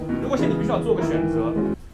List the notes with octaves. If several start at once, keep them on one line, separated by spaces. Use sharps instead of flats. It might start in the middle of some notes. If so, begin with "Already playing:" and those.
Already playing: D#3 A#3 E4 B4 D#5
B2
C#3 E3 B3 E4 B4 D#5
D#3 A#3 E4 A#4
E3
G#3 C#4 F#4